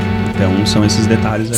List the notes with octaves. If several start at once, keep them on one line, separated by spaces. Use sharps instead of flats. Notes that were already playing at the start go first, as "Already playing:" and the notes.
Already playing: G2 F#3 A3
G2 F#3 A3
G2 F#3 A3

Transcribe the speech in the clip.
Então são esses detalhes ali.